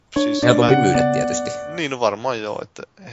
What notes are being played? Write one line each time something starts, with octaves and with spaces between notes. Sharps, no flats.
D4 C#5
D4 D5
C#3 F#5
B3 D5